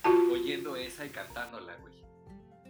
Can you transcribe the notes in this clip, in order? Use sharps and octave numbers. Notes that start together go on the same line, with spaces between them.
F4 F#4 A5